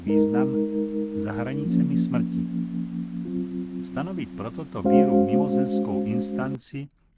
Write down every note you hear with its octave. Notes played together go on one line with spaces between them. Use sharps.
G#3 D#4 A#4
F3 A#3 C#4
F#3 C4 F4
G#3 C#4 F#4 C5 F5